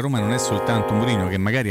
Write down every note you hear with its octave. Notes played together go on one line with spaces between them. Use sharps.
B2 C4 G#4 A#4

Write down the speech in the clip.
Roma non è soltanto Mourinho, che magari